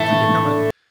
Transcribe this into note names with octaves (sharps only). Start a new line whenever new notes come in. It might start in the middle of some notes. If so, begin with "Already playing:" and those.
Already playing: A2 E3 A3
A2
A2
D4